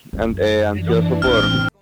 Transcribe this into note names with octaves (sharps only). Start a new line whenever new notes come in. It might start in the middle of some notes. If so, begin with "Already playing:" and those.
F#2
E3 D4
A1 A#2 C4 F6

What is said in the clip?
an- eh, ansioso por,